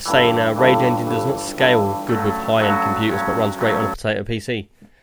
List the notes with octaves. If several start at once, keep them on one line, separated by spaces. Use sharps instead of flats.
G1 G2 E3
G1 G2 E3
G1 G2 E3
G1 G2 E3
G2 F#3 A3 C#4 F#4
G2 F#3 A3 C#4 F#4
G2 F#3 A3 C#4 F#4
G2 F#3 A3 C#4 F#4